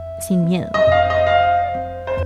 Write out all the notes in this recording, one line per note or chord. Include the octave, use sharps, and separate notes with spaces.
D#5
F5
D#5
F5
C5